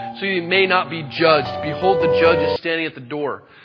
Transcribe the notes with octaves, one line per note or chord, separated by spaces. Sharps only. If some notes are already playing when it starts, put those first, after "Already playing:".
Already playing: A#2 G5
A#2
F#2 F#5
D5
D3
B4
F#2 B4
A#4
D3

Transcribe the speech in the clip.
so you may not be judged. Behold, the judge is standing at the door.